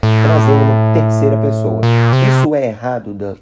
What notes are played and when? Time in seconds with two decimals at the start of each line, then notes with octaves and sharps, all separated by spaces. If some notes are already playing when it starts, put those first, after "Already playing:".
0.03 A2
1.83 A#2
2.13 C3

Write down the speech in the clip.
trazendo uma terceira pessoa. Isso é errado, Dan?